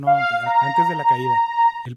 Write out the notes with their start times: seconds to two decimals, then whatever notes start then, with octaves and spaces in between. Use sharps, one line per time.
0.07 F5
0.46 A#5